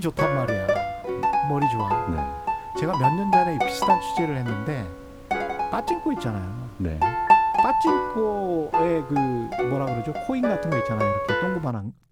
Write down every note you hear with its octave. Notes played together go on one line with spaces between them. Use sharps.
D4 F4 B4 C#5
D5
D5
F5
C#4 F#4 B4
A5
G#5
A5
B5
F4 G#4 B4 A5
G#5
A5
C#4 F#4
B5
A5
G#5
C#4 G#4 B4 F#5
B5
A5
F#5
F4 B4
C#4
C#4 F4 G#4 B4 F#5
F5
F#5
G#5
A5
D4 F4
F4 A4 A5
A5
G#5
A5
D4 F#4 B4 B5
F4 G#4 B4 A5
G#5
F5
D4 F#4 B4 F#5
F5
F5
D4 G#4 B4 D5
C#5
C#5
F4 A4 B4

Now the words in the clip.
좋단 말이야. 머리 좋아요. 네. 제가 몇년 전에 비슷한 취재를 했는데 빠찡코 있잖아요. 네. 빠찡코의 그 뭐라 그러죠? 코인 같은 거 있잖아요. 이렇게 동그만한